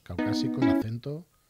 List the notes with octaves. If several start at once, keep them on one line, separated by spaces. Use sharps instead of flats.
B3 D#4
C#4 E4